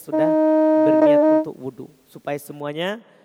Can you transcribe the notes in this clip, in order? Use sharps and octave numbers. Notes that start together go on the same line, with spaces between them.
D#4
D#4
D4
D#4